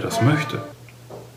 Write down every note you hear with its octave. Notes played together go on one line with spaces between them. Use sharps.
A3
B3
C4
D4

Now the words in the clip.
das möchte.